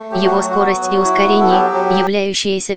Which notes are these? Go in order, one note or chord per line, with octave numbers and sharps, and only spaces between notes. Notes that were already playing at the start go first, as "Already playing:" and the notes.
Already playing: A3
F#3 G4
F#4
F#3
F#4
B3
F#3
E4
B3
A4
F#3 G4
F#3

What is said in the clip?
его скорость и ускорение, являющиеся